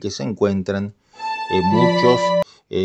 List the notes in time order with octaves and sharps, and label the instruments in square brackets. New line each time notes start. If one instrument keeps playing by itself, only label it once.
[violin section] A5
[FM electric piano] F3 [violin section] D5 B5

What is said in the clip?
que se encuentran muchos